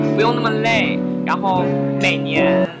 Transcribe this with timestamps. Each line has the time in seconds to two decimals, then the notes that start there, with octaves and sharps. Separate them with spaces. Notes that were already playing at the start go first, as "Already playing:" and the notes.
Already playing: D3 A3 C#4 E4
0.72 F#3 B3 D4
1.53 C#3 G#3 C#4
2.35 F#3 C#4 E4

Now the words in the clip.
不用那么累，然后每年